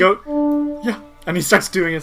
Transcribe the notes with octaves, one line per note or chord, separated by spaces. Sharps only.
D4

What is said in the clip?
go, yeah. And he starts doing it.